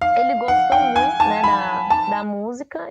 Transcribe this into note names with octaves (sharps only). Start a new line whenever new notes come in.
F5
F#5
G5
G#5
A5
B5
A5